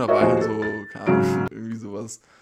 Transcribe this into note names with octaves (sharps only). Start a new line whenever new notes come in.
F#4 A#4 C#5 D#5 E5
D#2 F3 F#4 G#4 C5 D#5
A4
A6
G#2 C#3 F#3 D7